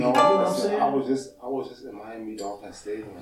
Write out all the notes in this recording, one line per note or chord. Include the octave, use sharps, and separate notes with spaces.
C#4 D4 D5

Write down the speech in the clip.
No, you know what I'm saying? I was just I was just in Miami Dolphins Stadium.